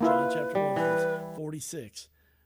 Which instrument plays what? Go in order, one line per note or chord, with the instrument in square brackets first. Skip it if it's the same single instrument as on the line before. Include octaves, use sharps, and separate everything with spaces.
[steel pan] A#3 E4 F4 [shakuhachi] B4
[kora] G3
[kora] E3 [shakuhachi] B4